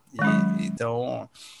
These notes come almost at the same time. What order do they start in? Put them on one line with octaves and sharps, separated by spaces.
D#3 G#3 C#4 F#3